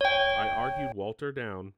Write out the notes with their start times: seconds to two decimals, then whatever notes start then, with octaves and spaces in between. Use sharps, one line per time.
0.01 C#5 G5